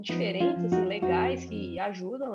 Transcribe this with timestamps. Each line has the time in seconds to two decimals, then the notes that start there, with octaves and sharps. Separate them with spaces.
0.09 F3 B3 D#4
0.40 C#4 F4
0.56 F3
0.72 D#4 F#4
1.02 F2 D#4 F#4
1.48 F2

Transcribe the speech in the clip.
diferentes, assim, legais, que ajudam,